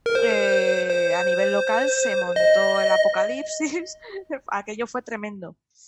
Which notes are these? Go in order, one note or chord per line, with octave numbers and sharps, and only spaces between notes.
A#4
C5
C5
D#5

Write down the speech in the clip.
Eh, a nivel local se montó el apocalipsis, aquello fue tremendo.